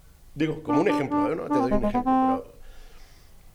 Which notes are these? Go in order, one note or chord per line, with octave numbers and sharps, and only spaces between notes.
D4
D4
D4
D4
C4
G#3
G#3
B3
C4